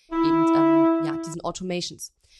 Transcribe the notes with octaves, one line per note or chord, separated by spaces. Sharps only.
E4